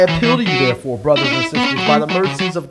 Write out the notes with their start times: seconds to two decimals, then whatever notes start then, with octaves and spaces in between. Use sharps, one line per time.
0.09 E3
0.24 E3
0.47 F#3
1.17 E4
1.24 C#4
1.33 E4
1.56 B3
1.63 C#4
1.78 F#3
1.86 A3
2.10 F#3
2.25 C#3
2.40 F#3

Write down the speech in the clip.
appeal to you, therefore, brothers and sisters, by the mercies of